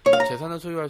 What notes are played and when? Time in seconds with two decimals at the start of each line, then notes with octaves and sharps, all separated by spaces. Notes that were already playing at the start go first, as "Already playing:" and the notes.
0.06 C#5
0.13 F5
0.20 A#5